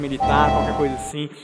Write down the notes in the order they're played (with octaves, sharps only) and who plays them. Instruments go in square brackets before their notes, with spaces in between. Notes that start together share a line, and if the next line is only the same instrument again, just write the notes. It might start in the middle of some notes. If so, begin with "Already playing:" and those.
[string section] C#2 A2 E5 [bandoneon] D#3 F#3 C4 [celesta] G5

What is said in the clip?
militar, qualquer coisa assim.